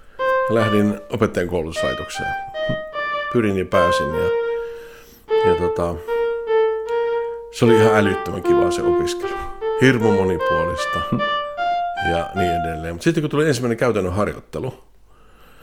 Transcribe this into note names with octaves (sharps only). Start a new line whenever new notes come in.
C5
D5
D#5
G5
D#5
D5
C5
A#4
A4
A#4
A4
A#4
A4
G4
F4
F4
G4
A4
A#4
C5
D5
D5
F5
G5
F5